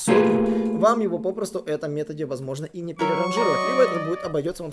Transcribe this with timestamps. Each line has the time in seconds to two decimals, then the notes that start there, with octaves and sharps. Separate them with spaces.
0.08 A3 A#3 F4 G4 G#4 B4
2.99 F#3 E4 A#4 E5 C#6
3.37 D5 D#5 A#5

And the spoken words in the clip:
сотни, вам его попросту в этом методе возможно и не переранжировать, либо это будет обойдется вам